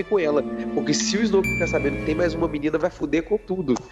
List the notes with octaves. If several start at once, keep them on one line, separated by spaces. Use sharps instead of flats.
A#2 A3
D#1 B1 D7
G#2